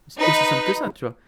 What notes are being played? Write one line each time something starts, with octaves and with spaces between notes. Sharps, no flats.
D#4 B4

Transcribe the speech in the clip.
C'est aussi simple que ça, tu vois.